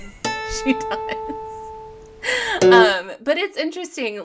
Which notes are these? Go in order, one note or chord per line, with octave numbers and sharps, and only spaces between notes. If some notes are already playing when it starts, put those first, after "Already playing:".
A4
F#3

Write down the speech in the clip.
she does. Um, but it's interesting.